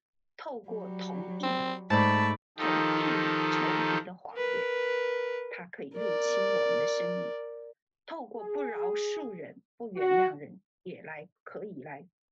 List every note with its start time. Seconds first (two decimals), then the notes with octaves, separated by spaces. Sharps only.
0.68 F#3 G3
1.43 C4
1.90 G#2 A3 D5 A5 B5 C#6 D6
2.58 D#3 F3 D#4 G4 A4
4.34 A#4 B4
5.96 A#4 D5
8.37 G#4
9.96 F#4